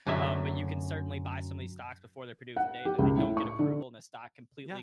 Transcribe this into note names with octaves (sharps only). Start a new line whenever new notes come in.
F#2 D3 F#3 E5
F#5
G4
C#2
A2
C#6
D3